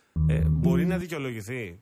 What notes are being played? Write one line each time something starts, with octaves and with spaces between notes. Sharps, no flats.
D#2
D#2
F3